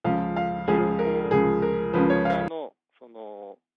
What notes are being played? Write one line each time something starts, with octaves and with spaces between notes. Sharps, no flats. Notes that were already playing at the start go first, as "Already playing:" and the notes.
C#2 C#3 F3 F5
F5
C#2 C#3 F3 G#4
A#4
C#2 C#3 F3 G#4
A#4
C#2 C#3 F3 B4
C#5
F5